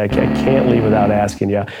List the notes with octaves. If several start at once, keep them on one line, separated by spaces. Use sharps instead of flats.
D2 C3